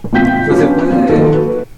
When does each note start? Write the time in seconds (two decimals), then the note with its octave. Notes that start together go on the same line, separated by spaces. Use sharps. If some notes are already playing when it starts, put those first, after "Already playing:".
0.13 G#1 C3 F4 G5 G6 B6
0.50 F#3 B3 C#4 D4 F4 G4
0.89 F3 A#3 C4 F4
1.09 D#3 F#3 A#3 A4 A#4
1.32 F#4 B4